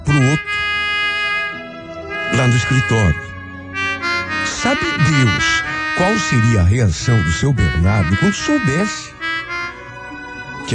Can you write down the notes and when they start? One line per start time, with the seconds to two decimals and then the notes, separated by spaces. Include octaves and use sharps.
0.09 G4
0.20 G#4
0.47 G#4
2.11 G#4
3.75 G4
4.02 F4
4.29 D#4
4.57 D4
4.78 D#4
4.85 D4
4.98 D#4
5.12 D4
5.25 D4
5.38 E4
5.66 D#4
7.02 E4
7.58 F#4
7.84 F4
8.03 D#4
8.11 E4
8.39 D#4
9.21 E4
9.48 F4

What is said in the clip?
pro outro. Lá no escritório. Sabe Deus qual seria a reação do seu Bernardo quando soubesse que